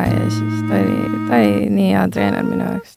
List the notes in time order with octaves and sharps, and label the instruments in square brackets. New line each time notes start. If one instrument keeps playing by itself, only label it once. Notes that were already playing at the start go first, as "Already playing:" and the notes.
[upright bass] A2 [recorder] D#4
[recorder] A#4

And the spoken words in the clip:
ja siis ta oli, ta oli nii hea treener minu jaoks,